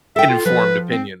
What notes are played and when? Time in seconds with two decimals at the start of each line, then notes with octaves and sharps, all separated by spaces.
0.16 A4 E5 G5
0.29 F4
0.45 F3 B4
0.91 C4